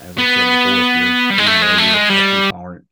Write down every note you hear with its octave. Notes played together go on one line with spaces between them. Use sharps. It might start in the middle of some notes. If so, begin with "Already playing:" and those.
B3
G3
G#3
A3
G#3
A3
G#3
G3